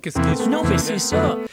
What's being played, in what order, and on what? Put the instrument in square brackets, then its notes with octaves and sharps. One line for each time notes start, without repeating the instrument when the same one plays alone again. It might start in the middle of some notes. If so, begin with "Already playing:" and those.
[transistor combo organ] E2 C3 E3 [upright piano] A#3 C4
[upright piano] A3 B3
A3 B3
A3 B3
[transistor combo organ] E2 C3 E3
[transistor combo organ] F2 D3 F#3 [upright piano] A3 B3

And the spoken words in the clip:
Qu'est-ce qui non, mais c'est ça.